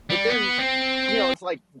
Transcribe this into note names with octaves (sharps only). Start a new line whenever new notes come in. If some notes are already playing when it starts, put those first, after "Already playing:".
G3
B3
C4